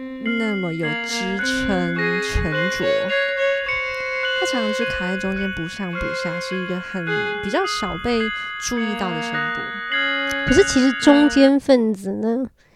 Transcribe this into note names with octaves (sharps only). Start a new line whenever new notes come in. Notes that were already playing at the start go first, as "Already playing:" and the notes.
Already playing: C4
F6 C7 F#7
A#3 G#6 C7 F#7
A#3
C4 F#6 C#7 F#7
G#4 C#6 F#6 A#6 D#7
C5 F#6 C7 D#7 F#7
C#5
C#5 G#6 C7 F7
C#5
C5 C#6 G#6 C#7
C#6 F#6 C#7 F#7
G#6 D#7 F#7
F#6 C#7 F#7
C5 C#6 F6 C7
G#6 D#7 F#7
G#4 F#6 C7 D#7 F#7
D#6 F#6 C7 F#7
D#6 G#6 C7 F#7
A#3 G#6 C#7 F#7
D#6 F#6 A#6
C#4 F6 G#6 C7 F#7
F#6 C#7 F7
A#3 G#6 C7 F#7